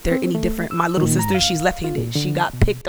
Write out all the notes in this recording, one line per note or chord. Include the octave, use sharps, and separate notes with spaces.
C4
A3
E6
D#3
A#5
F5
F4
A#2
D3
B2